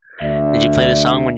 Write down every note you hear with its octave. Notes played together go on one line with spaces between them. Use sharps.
D2 D4 D5 E5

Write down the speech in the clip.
Did you play the song when